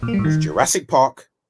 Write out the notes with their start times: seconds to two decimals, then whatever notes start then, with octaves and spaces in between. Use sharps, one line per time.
0.03 A#2
0.08 A#3
0.13 G3
0.19 A2
0.24 D#3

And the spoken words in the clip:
was Jurassic Park,